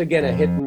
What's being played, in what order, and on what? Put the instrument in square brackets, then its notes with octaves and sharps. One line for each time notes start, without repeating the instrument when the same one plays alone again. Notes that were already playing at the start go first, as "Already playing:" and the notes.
[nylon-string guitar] F2